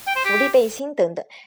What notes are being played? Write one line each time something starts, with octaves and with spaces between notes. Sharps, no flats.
G5
C5
G4